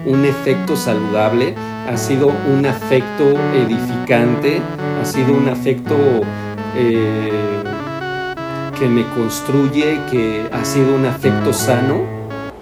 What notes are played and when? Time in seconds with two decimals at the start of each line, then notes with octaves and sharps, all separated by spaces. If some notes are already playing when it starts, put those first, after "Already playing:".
Already playing: E3
0.13 C#4
0.49 F#3 C#4
0.67 B3
0.84 F#3
1.20 A2
1.56 A3
1.92 A2 F#3
2.28 G#2 F#3
2.63 A3
2.81 A3
3.00 G#3
3.35 D3 F#3
3.71 B2 F#3
3.89 F#3
4.08 D3
4.25 E3
4.43 E3
4.78 D3 F#3
5.14 B2 A3
5.33 B3
5.86 A2 F#3
6.22 G#2 G#3
6.58 A3
6.94 A2 C#4
7.30 E4
7.65 C#3 F#4
7.73 E4
7.80 D4
7.87 E4
8.01 F#4
8.37 C#3 E4
8.73 D4
9.44 D3
9.81 F#4
10.15 E4
10.52 C#3 E4
11.23 G#2 F#4
11.41 E4
11.59 A2 F#4
12.30 C#4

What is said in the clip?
un efecto saludable, ha sido un afecto edificante, ha sido un afecto eh, que me construye, que ha sido un afecto sano.